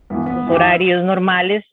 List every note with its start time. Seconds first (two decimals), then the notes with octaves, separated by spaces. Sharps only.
0.10 G2 E3 B3
0.26 B3
0.42 G2 E3
0.51 G4
0.58 E4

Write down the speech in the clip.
sus horarios normales.